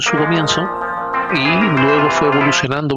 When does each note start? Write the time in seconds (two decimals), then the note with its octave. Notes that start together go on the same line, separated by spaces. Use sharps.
0.06 A#3
0.17 F3 G#3
0.33 A#2
0.49 F3
0.65 A#2
0.81 F3
0.97 A#2
1.13 F3 C4
1.29 C3 G4
1.45 E3 G#4
1.61 C3 A#4
1.77 E3 C5
1.88 C5
1.93 C3
1.98 F4
2.09 E3
2.25 C3
2.32 F4
2.41 F3 E4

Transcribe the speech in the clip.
su comienzo y luego fue evolucionando